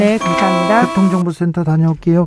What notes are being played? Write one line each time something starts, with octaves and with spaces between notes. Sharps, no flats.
C4 E4 C#6 D7